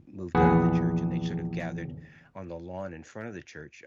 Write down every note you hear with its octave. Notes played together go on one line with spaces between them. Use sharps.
A#1 E2 G#4 B4 F#5